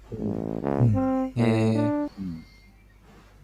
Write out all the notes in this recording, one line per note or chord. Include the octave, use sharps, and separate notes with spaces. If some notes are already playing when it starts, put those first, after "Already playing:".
A1
C#2
C4
A2
D4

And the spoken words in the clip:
うんうん。えうん。